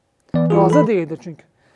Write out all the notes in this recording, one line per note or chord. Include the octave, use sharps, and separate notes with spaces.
E3 B3 D5
E4 F4 G#4
A4 B5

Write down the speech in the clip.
Razı değildir çünkü.